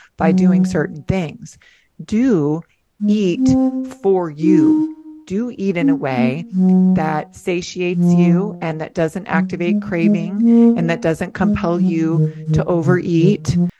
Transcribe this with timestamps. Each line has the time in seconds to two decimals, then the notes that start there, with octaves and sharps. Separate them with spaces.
0.20 F#3
3.00 G#3
3.36 C4
4.41 D#4
5.81 C#4
6.16 A#3
6.52 F#3
7.92 F3
9.31 F#3
9.66 G#3
10.02 G#3
10.37 A#3
11.41 G#3
11.77 F#3
12.12 D#3
12.47 D#3
12.82 C#3
13.17 D#3
13.52 F3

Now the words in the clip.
by doing certain things. Do eat for you. Do eat in a way that satiates you and that doesn't activate craving and that doesn't compel you to overeat.